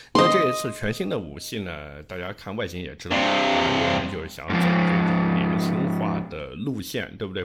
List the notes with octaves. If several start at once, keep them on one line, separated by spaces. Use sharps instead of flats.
D#5 C6
G2 C3
G#2 F3